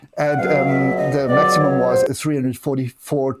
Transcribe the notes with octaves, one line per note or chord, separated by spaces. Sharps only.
F#5
C#2 B2 F#3 F5
E5
D#5
C#2 B2 F#3 D5
C#5
C5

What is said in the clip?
and the maximum was 344